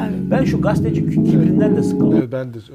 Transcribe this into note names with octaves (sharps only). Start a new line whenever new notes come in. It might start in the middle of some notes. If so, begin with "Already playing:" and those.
Already playing: C#2 C#3 F#3 C#4
D#2 C#3 F#3
G#1 G#2 E3 G#3
G#1 G#2 F#3 A3
A2 F#3 A3 C#4 G#4
C#3 E3 A3 D#4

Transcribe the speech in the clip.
Abi. Ben şu gazeteci kibrinden de sıkıldım. Evet ben de.